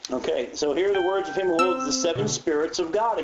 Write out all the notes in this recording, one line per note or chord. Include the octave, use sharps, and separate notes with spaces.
G5
C4 E6
B2 D3